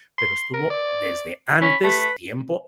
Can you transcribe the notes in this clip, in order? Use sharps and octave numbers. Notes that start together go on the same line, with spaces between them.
C6
A#4
D5
C#4 B5
A3 B4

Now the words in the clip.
pero estuvo desde antes, tiempo